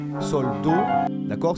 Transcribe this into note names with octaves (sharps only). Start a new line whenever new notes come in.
C#3 F#3 A3
C#3 F#3 C#4 F4 G#4
D3 F3 B3 F#4 G#5
F#5
F5